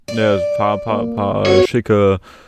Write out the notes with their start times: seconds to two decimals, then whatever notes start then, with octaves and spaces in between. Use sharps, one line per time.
0.08 D5
0.89 A#3
1.46 B3 F#4 C#5